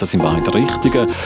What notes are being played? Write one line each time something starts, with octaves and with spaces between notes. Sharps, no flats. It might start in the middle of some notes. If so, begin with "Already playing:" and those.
F4 G#5
F4
F4
F4